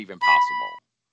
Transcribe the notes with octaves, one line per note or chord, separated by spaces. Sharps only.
B5